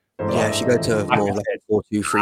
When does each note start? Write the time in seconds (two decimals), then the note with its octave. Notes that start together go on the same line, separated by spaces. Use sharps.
0.19 G#2 E3 A3 C5
0.29 D5
0.39 D#5
0.49 G#2 E3 A3 E5
0.63 D#5
0.78 D#2 D3 F3
1.08 D3 F3